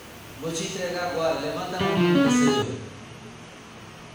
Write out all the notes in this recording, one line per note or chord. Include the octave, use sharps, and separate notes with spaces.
G3
F3
C#4
B3
G#4